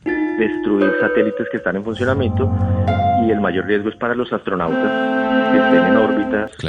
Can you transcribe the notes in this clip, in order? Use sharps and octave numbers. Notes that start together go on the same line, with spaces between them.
D#4 F4 A6
B4 C#5 D#6 G6
B4
F#1 G#2 C4
F5
A3 C4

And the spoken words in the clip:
destruir satélites que están en funcionamiento y el mayor riesgo es para los astronautas que estén en órbitas